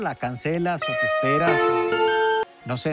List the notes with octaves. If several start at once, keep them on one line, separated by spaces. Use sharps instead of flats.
D#5
F4 A4
A4 F6
G6